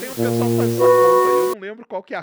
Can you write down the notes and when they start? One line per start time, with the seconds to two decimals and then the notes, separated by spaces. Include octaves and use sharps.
0.18 A#2
0.79 F#4 B4